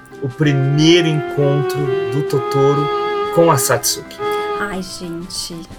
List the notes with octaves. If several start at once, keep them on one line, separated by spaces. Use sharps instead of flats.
F4
F4
F#4
G4
G#4
G#4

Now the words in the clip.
o primeiro encontro do Totoro com a Satsuki. Ai, gente.